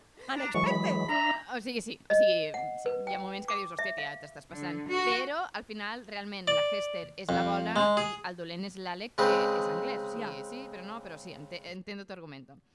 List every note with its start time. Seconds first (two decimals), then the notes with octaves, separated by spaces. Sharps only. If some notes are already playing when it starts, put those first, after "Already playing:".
0.37 D4 A#5
0.54 E3 F#3 G#3 C#6
0.66 B5
1.09 D4 E5 A#5 B5
2.10 D#5
2.54 F#5
2.86 B4
3.07 G5
3.48 D6
3.79 E5
3.98 F5
4.51 D3
4.88 F#4
6.48 D5
7.29 F2
7.76 G#3
7.97 G#4
9.18 C#3 G#3 C4 D#4 B4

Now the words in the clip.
Unexpected. O sigui, sí, o sigui, sí, hi ha moments que dius, hòstia, tia, t'estàs passant. Però, al final, realment, la Hester és la bona i el dolent és l'Àlec, que és anglès. O sigui, Ja. sí, però no, però sí, ente entiendo tu argumento.